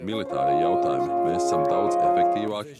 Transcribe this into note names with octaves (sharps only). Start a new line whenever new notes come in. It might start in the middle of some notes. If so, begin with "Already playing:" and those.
C#4
F4 C5 C#5
G#3
G#3 D#5
C#4
F4
G#3
G#3
G#3 C#5
D#4 G#4
F3 D#5
F3 F5
G#3 F5